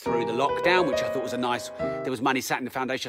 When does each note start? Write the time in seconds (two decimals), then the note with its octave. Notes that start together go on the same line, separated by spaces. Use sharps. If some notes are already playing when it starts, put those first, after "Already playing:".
0.06 C3 E3 A#4
0.49 B4
0.63 C5
0.78 C#5
0.93 D#5
1.79 C3 D#3 E5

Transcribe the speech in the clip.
through the lockdown, which I thought was a nice, there was money sat in the foundation.